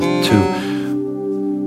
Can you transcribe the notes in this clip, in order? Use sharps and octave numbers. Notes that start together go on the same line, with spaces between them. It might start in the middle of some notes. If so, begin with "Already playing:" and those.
F3
F#3